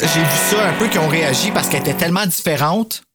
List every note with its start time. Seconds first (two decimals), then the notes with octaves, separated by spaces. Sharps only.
0.03 F#2 C#3 F#4 B4 E5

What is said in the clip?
j'ai vu ça un peu qui ont réagi parce qu'elles étaient tellement différentes.